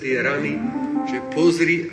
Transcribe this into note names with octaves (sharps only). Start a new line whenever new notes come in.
F3
G3
A3
A#3
C4
D4
C4